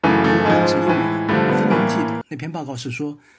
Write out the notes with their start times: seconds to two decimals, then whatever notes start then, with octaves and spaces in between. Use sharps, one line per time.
0.03 F#2 C#3 E3 A3
0.24 A3
0.45 G#2 F3 G#3
0.87 A2 E3
1.28 G2 D3 F3 A3
1.49 B3
1.70 A2 E3 A#3